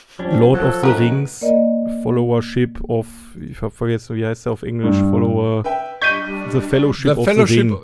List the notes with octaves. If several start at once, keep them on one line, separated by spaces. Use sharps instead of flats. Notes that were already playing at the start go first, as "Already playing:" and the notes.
F3 G3 C#4 D4
F#3 A4
A3 C#4 D#4 F#4 A#4 B4
A#3 A#4 D5 D#5
G2
B4 E5 G5
G3 D4 D#5 C#6 G6 B6 D#7